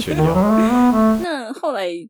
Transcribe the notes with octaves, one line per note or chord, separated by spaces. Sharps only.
D#3
E3
F#3
G#3
A3
B3
A3